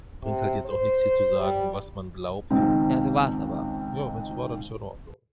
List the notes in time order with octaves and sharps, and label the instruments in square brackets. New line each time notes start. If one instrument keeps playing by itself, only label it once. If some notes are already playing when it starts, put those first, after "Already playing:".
[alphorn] C3
C5
G3
[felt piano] C#2 G#2 D#3 C4